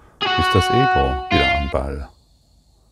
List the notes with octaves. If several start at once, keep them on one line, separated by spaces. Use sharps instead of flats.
G#4
F#4
F4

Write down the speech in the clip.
ist das Ego wieder am Ball.